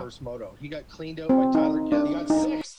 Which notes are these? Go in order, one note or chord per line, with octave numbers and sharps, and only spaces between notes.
C4
D#4
D4
D#4